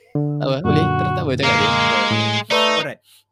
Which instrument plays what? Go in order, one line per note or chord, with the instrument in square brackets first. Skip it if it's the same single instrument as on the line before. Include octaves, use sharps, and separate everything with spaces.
[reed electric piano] D3
[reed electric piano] F#2 A#2 D3 [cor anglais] F#4
[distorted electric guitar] G#3 [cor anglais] A#3
[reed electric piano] A2
[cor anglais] A3 [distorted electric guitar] D#4 [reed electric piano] B4 D5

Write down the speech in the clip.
Tak apa, boleh. Terus tak apa, cakap je. Okay. Alright.